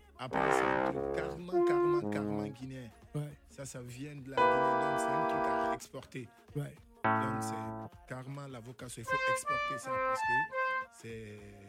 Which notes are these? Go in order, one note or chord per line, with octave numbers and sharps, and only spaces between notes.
C2
C#2
F4
G#2
A#3 E4 G4 B4
A2 A3 C#4
C5
D5
C4
A5
C5